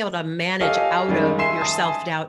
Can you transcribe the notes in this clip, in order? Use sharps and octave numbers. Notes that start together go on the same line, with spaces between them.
G4 A4 C#5 D#5 F5 G#5
F#2 D#3 G3 G#3
E5 G#5 C6 C7 E7
G#5 A5 D#6